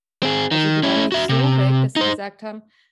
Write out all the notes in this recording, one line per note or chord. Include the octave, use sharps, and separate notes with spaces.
C4 G#4
D#3
C#4 E4
F#4 E5
C3
D#4 C5